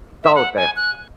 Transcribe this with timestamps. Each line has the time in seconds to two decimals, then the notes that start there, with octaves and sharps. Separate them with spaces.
0.23 E5
0.35 F#5
0.56 G#5
0.76 F#6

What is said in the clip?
道德好，